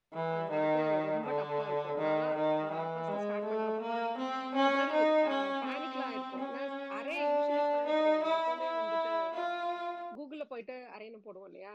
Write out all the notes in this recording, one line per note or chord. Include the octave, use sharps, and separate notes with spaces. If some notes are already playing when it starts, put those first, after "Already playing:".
E3
D#3
D3
D#3
D#3
E3
G#3
A3
A#3
C4
C#4
D#4
C#4
C4
C#4
D4
D4
D#4
E4
E4
F4